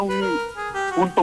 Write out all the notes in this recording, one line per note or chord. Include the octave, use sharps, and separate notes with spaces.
B4
A#4
G#4
G4
F#4